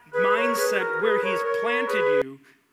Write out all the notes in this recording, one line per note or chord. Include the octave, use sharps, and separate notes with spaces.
G#4 B4
A#4 C#5
G#4 B4
F#4 A#4
G#4 B4
A#4 C#5
A#4 C#5
G#4 B4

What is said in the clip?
mindset where He's planted you